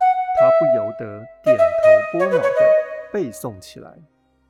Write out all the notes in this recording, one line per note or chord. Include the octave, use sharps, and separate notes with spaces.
F#5
E5
D#5
E5
D#5
C#5
B4
C#5
D#5